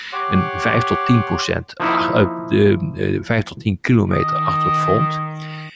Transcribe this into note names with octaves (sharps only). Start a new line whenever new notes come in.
G4 C#5 F#5 C6 D6
F3 A#3 D#4 E4
D#3 D#5